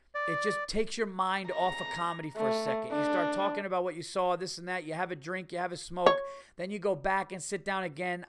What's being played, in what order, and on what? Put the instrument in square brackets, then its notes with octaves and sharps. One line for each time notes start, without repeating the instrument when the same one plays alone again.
[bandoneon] D5
[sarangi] A#5
A3
D4
[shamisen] C#5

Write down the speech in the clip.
It just takes your mind off of comedy for a second. You start talking about what you saw, this and that. You have a drink, you have a smoke, then you go back and sit down again.